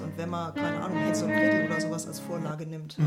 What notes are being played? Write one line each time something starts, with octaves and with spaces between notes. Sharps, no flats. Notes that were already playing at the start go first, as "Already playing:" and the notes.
Already playing: G2 D#3 G3 C4
A2 F3 G#3 D4
D#4
D#4
C#3 F3 G#3 C#4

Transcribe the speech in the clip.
Und wenn man, keine Ahnung, Hänsel und Gretel oder sowas als Vorlage nimmt ne?